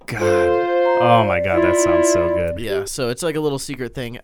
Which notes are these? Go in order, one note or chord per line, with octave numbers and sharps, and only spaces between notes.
F4 A4 C5
A#5
D5
E4 F4
G4